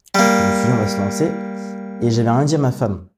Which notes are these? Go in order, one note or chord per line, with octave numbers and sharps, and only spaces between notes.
G3 A#3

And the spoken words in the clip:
Je me suis dit, on va se lancer. Et j'avais rien dit à ma femme.